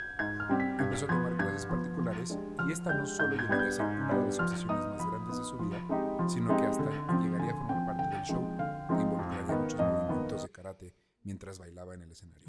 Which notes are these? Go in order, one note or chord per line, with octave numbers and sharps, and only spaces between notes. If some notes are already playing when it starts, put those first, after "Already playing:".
Already playing: G6 G#6
G#2 G#6
F6
G3 C4 G4
B6
G2 G#6
F3 B3 G#6
G2 G#6
F3 B3
F3
G#3 D4 G4
F3 F6
G#3 D4 G4 G6
G#2 G6
G#6
G3 B3 D4 G#6
G6
G#2
G3 B3 D4
F3 F6
B3 D#4 D#6
F3 B5
B3 D#4
F3
G#3 C4 D#4 G4
F3
G#3 C4 D#4 G4
D3
F3 C4
D3 G#5
F3 C4 G5
D3 G5
F3 G#3 C4 D#4
D3 F5
F3 G#3 C4 D#4
F2
D#3 B3
F2 D#5
D#3 B3